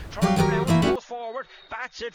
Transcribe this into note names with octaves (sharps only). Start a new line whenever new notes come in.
F#3 G3 G4 F5
D#3 F#3 G4 A#4
E3 A3 A#3 E4
A3 C#4 D4 E4 F#4 G4